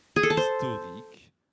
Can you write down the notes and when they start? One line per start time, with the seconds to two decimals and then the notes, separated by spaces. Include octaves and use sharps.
0.16 G#4
0.23 A4
0.30 A5
0.37 C5